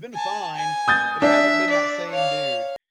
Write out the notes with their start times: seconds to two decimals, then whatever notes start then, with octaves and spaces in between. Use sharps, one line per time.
0.14 G#5 A5
0.56 G#5
0.88 D#6 G6 A6
1.22 D4 E5
1.70 D5
2.10 C#5 F5